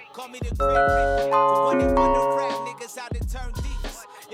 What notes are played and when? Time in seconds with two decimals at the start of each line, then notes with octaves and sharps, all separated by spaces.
0.60 C#3 E6
0.75 F5 F#6
1.32 A5 C6 D#6
1.71 C4 F4
1.97 A#5 B5 C#6